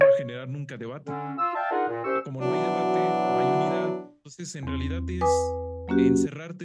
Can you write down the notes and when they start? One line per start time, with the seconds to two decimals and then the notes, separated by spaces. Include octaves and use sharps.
0.01 C#5
1.07 D3 C#4
1.38 F4 E6
1.55 D5 E5 F5 G5 A5
1.71 D4 D#4 F4 G#4 A#4 F#5
1.89 A#2
2.05 C2 C#4 G4 C5 C#6 E6
2.40 B2 E3 F#3 D4
4.63 E2 C4
5.21 B4 G#5 D6 D#6
5.88 F#3 A#3 C#4 F#4 G4